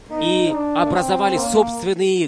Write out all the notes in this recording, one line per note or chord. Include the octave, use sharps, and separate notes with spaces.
D#4
D4
C4
A#3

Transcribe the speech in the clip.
и образовали собственные